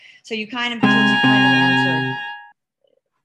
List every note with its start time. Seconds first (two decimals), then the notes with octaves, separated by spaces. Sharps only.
0.83 C3 G#3 G#5 A#5
1.24 C3